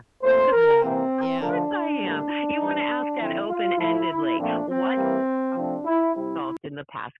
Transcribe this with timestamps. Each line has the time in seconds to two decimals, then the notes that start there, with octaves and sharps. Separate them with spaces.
0.22 A#2 A3 C4 C5
0.52 A#4
0.81 C3 E3 A#3 C4
1.41 D3 F3 A3 D4
2.00 A2 G3 A#3
2.59 E3 G3 C4
3.19 D3 F3 C4 E4
3.48 F4
3.78 A2 F3 A3 E4
4.37 A#2 F3 A3 C4 D4
4.67 C4
4.96 E3 G3 A#3
5.56 C3 F3 A3 C4 D4
5.85 E4
6.15 C3 G3 C4 E4